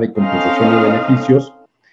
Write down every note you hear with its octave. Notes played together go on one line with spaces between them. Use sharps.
C4 C#4 D#4 A4 D#5 F5